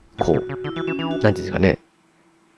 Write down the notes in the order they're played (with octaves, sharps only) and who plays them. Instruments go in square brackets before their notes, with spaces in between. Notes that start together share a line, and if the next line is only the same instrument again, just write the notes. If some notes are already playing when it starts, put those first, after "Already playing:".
[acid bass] G#2 [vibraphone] F#4
[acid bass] B2
C#3
[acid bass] D3 [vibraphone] E4
[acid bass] E3 [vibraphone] F#4
[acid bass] E3 [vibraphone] C#4
[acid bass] E3 [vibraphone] D4
[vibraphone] F#4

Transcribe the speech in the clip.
こう、なんていうんですかね。